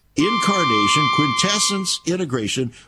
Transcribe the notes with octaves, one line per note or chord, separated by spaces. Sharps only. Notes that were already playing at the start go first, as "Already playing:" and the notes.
C6 D6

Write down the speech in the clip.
incarnation, quintessence, integration.